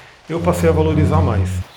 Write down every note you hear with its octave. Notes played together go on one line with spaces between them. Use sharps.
F2
F#2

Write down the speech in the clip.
eu passei a valorizar mais.